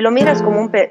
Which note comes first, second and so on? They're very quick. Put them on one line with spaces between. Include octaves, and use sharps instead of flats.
G#3 F3 A3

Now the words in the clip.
lo miras como un,